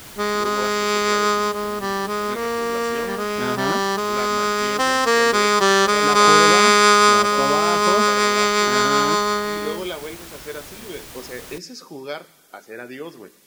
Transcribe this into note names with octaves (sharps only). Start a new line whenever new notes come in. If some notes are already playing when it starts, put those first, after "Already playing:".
G#3
G#3
G#3
G3
G#3
A#3
G3
G#3
G3
G#3
C4
A#3
G#3
G3
G#3
G#3
G#3